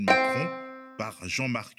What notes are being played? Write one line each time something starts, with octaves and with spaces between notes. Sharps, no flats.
C4 G5